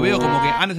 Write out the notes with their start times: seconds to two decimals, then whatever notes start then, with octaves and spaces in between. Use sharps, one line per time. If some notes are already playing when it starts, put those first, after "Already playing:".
Already playing: B2
0.18 A#3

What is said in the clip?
veo como que antes